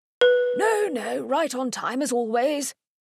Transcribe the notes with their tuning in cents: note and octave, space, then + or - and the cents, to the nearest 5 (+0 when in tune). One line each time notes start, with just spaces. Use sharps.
B4 -5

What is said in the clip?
No, no, right on time as always.